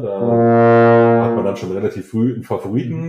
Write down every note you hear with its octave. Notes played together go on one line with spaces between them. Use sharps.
A#2